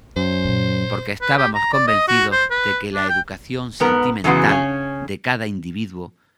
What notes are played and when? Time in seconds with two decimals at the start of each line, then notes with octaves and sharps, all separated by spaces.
0.17 F#2 C5
0.44 A#2 D3
1.22 B4
1.38 G4
1.55 A#5
1.73 D5
1.87 D#5
2.08 F#4
2.32 C5
2.51 B4
2.95 D4
3.09 G5
3.80 G#2 B3 A#4
4.24 F#2 C#3 E3 G#3 B3 F#4
4.49 C#3 C#4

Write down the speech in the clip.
porque estábamos convencidos de que la educación sentimental de cada individuo